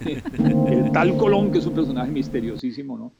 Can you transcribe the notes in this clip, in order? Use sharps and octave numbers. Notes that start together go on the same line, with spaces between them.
D3 D#3 A3 A#3 C4